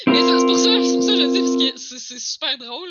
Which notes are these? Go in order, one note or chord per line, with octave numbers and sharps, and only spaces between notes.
C4 E4 F4 G4 A#4 C5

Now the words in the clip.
Mais ça- c'est pour ça, pour ça que je dis, parce que c'est super drôle,